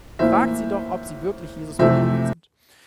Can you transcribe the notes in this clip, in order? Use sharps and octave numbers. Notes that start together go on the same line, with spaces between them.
A2 E3 A#3 C5 E5
F2 C3 E3 A3 C5 E5